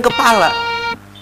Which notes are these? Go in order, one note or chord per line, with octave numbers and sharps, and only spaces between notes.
A#4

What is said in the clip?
kepala.